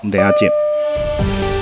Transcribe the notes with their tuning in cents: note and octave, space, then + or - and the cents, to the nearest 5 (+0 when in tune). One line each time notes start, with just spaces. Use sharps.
D5 +35